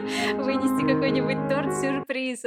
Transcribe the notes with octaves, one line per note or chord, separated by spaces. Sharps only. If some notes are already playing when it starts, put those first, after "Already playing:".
Already playing: G#3 C4 D#4
G#3
C4
D#3
G#3
C#4
F#4